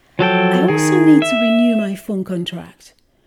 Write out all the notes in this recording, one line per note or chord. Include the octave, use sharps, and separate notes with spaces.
F3 F#3 A4 G5
D#3 G#4
E5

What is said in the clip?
I also need to renew my phone contract.